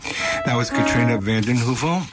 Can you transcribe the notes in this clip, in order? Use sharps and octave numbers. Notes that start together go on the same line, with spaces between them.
E5
C#4 D#4